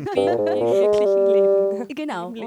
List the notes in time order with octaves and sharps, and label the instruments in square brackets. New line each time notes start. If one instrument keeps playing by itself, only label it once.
[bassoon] G2
A#2
G#2
A#2
G3
G#3
G3